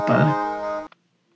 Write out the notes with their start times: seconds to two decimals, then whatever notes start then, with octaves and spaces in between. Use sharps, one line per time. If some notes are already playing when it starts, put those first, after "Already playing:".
Already playing: G#3 D#4
0.10 D#5
0.27 C5
0.45 A#4
0.62 G#4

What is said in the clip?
padre.